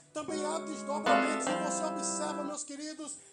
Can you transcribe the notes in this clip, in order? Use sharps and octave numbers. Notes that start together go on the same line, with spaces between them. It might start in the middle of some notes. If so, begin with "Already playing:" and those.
G#3 C#4 F#4
B3 C4 F4 F#4 A4 D5 E5 F5
F3 G3 E4 G5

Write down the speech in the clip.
Também há desdobramentos. E você observa, meus queridos,